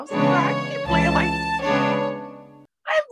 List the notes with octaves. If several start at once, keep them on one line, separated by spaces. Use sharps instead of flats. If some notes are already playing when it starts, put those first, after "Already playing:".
C#3 E3 G#3 B3 D4 C#5
C#2 C#3 E3 A5
C#3 G#3 B3 D4 C#5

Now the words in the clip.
was like, but I can't play it like, I,